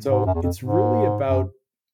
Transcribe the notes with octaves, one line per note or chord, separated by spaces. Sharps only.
G#2
F#2
E2
F2
G#2
F#2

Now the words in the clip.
So it's really about